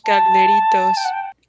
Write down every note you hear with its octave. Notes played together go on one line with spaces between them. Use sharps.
A5
G5
F#5
G5